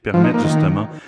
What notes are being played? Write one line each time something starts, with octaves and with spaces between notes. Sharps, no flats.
F3
D#4
A#3
D#3